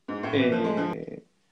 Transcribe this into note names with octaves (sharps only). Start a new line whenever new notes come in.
G#2
A2
C3 E3
F3
G#3
D3 F3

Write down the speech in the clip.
eh,